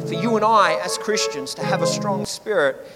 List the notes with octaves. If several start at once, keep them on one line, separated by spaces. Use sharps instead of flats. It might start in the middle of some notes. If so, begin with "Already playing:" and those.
Already playing: C#3 E3 A3
C#5 E5
C#5
C5 D#5
A4 C#5
A4 C#5
C#3 E3 G#3 G#4 C5
C5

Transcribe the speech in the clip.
For you and I, as Christians, to have a strong spirit